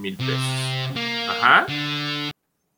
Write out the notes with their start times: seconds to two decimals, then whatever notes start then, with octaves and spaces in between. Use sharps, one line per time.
0.20 C3
0.96 A#3
1.69 D3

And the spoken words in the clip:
mil pesos. Ajá.